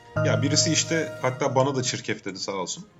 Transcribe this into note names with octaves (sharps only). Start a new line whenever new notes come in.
A2 D#3 D#5 F6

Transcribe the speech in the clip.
ya birisi işte hatta bana da çirkef dedi sağ olsun.